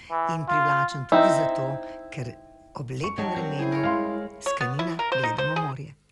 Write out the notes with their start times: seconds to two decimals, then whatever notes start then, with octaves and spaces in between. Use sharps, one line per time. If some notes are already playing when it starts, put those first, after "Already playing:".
0.11 E3
0.49 F4
1.12 C4 D#4 E4
3.03 C#6
3.18 F#3 G3 D#4 A4
3.36 C4 A#4
3.59 E4 G#4 C5
3.72 A#4 C#5
3.83 G#3 F5 C6
4.46 C#5
4.61 B3
4.79 E4
4.99 A#4
5.12 C5
5.23 D#4
5.38 C5
5.56 G#4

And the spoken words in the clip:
in privlačen tudi zato, ker ob lepem vremenu z kanina gledamo morje.